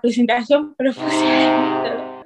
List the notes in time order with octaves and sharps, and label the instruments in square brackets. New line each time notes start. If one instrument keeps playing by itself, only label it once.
[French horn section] G#2 C3 D#4